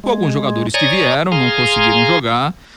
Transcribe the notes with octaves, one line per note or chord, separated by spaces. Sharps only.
G#3
C#5 D5 G#5 A#5 C#6 D#6
G#4 F5 G#5 A#5 C6